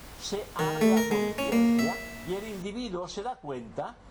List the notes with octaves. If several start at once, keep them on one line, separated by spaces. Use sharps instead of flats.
D#3
A3
A#4
G#3
C#4
A#3
E5